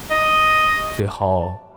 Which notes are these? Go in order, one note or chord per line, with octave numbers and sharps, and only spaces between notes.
D#5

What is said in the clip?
最后，